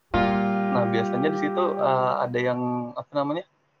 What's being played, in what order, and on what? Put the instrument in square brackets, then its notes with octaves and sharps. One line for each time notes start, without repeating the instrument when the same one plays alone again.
[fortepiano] A#2 [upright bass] G3 [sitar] F4 [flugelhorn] G4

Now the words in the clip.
Nah, biasanya di situ uh, ada yang apa namanya?